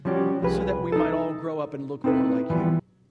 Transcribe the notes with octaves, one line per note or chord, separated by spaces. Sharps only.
F3 G3 C#4 F#4 G4
C2 F3 G4 G#4 B4
D#4 A4
C4 D#4 E4 A4 B4
E3 F3 G3 B3